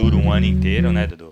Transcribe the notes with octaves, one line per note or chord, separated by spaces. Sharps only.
D#2 C#3 G#3
F#3
F3
F#3
F3